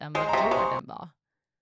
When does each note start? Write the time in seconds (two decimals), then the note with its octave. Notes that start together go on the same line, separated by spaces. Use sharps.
0.15 G#3 C5
0.29 C3 A#5
0.42 C#6
0.51 G#3 C6